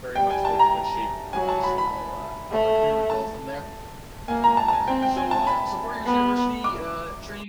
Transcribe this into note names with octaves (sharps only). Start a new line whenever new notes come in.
G3 G5
G#5
A5
A#5
F#3 G#5
A5
B5
B5
A3
A5
A#3 G#5
A#5
A5
A5
G#5
C4 G5
G5
G#5
A5
B5
B3
D6